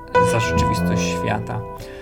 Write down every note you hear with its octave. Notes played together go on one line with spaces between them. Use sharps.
F2 B4
E2
F2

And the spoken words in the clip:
za rzeczywistość świata.